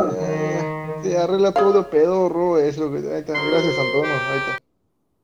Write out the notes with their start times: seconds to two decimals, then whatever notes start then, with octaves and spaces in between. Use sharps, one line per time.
0.21 D#3
1.56 G#4 C#5 F5
3.35 F#2 A#4 C5 C6
4.03 G4